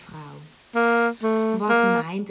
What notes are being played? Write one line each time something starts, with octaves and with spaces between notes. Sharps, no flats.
A#3
A3
A#3